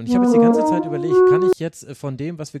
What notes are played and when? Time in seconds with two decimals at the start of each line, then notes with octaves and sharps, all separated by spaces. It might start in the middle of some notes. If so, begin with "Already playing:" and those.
0.06 B3
0.30 A#3
0.53 D#4
0.76 F4
1.07 F#4
1.38 F#4